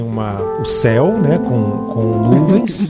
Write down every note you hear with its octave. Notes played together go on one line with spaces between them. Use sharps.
G4
G4
A4
A4
B4
A4
G4
A3
B3
C4
C4
F4
E4
D4
C4
B3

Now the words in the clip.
uma, o céu, né, com, com nuvens.